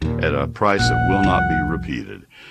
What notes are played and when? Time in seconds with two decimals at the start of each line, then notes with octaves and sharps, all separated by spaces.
0.02 D#2 A#2
0.79 D#1 A#1 A#2 F#5
1.24 C2 F2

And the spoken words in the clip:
at a price that will not be repeated.